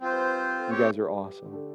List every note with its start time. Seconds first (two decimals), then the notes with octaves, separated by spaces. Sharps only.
0.01 C4 F4 C5
0.70 C4 G4 C#5